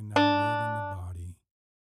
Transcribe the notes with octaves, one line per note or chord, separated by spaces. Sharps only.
D4